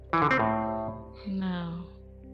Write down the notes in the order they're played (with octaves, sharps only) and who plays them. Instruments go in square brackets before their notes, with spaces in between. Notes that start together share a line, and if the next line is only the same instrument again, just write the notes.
[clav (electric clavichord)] E3
D3
C4
A2